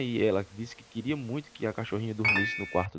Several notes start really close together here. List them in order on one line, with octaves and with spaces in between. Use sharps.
C#7 D#7 E7 A6